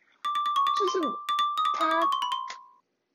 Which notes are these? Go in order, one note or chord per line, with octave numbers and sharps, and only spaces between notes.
D6
D6
D6
C#6
D6
D6
C6
D6
D6
D6
D#6
D6
D#6
D6
C#6
C6
B5
C6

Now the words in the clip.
就是他